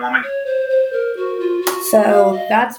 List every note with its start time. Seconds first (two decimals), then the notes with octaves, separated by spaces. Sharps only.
0.23 C#5
0.46 C5
0.70 C5
0.93 A#4
1.17 F#4
1.40 F4
1.62 F#4
1.85 F#4
2.10 F5
2.32 D#5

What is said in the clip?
woman So that's